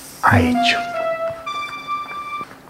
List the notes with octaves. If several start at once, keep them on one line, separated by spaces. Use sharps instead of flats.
B3
F5
E5
D6